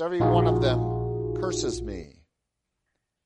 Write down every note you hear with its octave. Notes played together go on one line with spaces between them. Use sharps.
A#1 D#4 F4 F#4 G#4